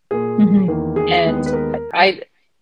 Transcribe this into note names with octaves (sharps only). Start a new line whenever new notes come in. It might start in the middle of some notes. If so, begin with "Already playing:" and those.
A#2 A#3 G#4
E2 D#3 A#3
G#4
D#2 D#3 G#3 B3
B4
A#4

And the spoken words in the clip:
Mm-hmm. And I